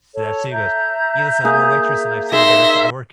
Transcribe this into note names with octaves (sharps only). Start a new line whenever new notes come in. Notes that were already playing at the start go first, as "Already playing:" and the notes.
A4 C#5
E5 A#5 G6
A#3 G#4
D#4 G#4 A#4 E5 C6 A#6